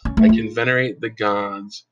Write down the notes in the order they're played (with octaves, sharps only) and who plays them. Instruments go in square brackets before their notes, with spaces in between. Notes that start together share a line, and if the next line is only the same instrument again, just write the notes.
[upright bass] C#4
A3
F4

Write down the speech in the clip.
I can venerate the gods.